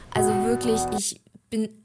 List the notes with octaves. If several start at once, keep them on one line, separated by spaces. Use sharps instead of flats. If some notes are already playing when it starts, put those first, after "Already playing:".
B2
E2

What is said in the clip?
Also wirklich, ich bin